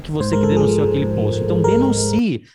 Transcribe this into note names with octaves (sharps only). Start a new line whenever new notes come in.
G#2 C5
G#3 A#4
A4
F3
G#4
F3
G#2
G#2
F3
G#2
G#3
G#3 A#4
G#3
G#3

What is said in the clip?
que você que denunciou aquele post. Então, denuncie